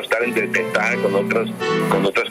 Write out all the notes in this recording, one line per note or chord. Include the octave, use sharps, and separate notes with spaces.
B2 F#3 A3 F#4 A4
A4 C5
G4 B4
E3 G3 B3 F#4 A4